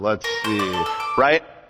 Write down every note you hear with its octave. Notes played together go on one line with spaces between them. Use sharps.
A#4
C5
D5
A4
E6
D6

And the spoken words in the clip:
Let's see. Right?